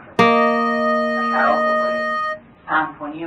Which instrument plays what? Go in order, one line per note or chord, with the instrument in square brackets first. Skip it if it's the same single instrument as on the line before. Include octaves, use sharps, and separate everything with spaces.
[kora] A#3 [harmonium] D#5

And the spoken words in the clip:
کنه و شراب بخوره. سمفونی